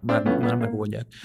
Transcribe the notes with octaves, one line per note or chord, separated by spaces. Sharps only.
C4 D4
A1 G2 D3 F3 B3 C#4
B3
A#3